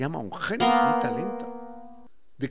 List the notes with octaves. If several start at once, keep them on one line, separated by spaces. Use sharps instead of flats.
A#3 B3 A#4 C6